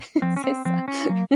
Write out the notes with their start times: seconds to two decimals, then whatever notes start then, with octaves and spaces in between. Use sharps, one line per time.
0.22 F3 C4
0.36 C#4
0.44 C4
0.65 F3 C4
0.88 C#4
1.09 F#3 A#3